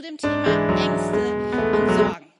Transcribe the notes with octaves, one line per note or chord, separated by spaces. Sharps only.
G#2 D4
E3 G#3
G#2 F#3
E3
E2 G#3
B2
B3
E2 A3
G#3
B2
F#3
G#3